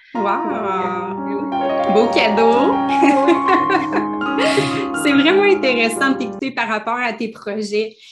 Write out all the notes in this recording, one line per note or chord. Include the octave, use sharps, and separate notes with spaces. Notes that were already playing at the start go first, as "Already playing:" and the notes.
F4 A#5
G3
G3
C#4
F4 G5
C#5
D#5
F5
G3 G5
A#5
G3 A#5
G#5
C#4 A#5
G5
C#4 G#5
F4 C6
C#6
C6
D#3
G#3
F6
C#4 D#6
F4
D#6
D#3 F6
F6
G#3
F4
G3